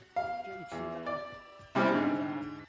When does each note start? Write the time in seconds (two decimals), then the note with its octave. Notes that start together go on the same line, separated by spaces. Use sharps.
0.16 F5
0.72 E2
1.06 D5
1.75 C3 G3 C#4 E4 C5 F6
1.92 G#2 D3